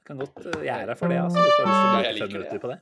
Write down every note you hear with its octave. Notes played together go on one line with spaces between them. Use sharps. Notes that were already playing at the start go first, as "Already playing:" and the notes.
F3
D5
G3 A4 C#5